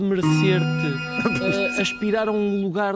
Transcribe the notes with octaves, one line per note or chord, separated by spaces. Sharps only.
D#3 B3 F6 D#7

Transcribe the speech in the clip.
merecer-te, uh, aspirar a um lugar